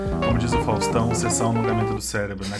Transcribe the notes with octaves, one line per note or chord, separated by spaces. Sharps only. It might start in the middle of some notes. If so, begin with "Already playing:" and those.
Already playing: G3
E2
C#5
E2
D3 A#4
G3
A#4
E2
F3 A4
F4
C#4
G4
A#1 A4
G4
A2 F4
G4